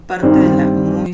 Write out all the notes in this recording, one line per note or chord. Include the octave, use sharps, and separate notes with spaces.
G2 D#3 G3 C4